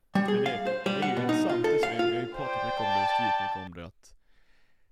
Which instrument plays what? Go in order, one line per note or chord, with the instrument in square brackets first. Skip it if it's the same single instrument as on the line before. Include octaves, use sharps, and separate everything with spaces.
[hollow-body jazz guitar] G3
G#4
F5
C5
G3
F#5
B2
D#4
F4
A4
F5
F4
[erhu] C5 [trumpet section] D5 G5
[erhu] A5